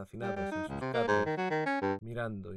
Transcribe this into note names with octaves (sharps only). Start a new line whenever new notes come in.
G3
G3
D#4
C#2
C3
A#3
G#2
D#3
F#3
D#3
C#4
G2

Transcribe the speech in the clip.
hacinados en sus catres, mirando